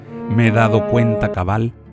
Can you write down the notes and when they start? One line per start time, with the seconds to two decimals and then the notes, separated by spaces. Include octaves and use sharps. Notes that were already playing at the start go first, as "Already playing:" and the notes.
0.08 A#3
0.46 G#3